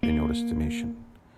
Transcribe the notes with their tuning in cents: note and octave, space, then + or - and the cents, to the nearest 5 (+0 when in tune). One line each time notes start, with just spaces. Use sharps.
A#3 +10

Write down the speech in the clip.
in your estimation.